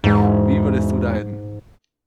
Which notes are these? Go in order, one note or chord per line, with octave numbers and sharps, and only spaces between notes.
E2 G#2 G#3